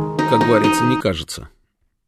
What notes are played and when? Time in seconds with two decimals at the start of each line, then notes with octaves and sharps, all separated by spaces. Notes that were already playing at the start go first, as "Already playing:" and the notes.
Already playing: D#3 G#3
0.19 D#4
0.41 D#4
0.64 D#4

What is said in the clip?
как говорится, не кажется.